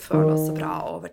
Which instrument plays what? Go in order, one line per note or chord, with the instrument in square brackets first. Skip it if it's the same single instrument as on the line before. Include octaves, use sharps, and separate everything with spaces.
[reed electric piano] D#3